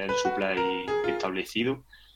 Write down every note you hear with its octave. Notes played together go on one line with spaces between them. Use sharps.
B4
F#4
A#4
G#4
F4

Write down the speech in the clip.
es el supply establecido.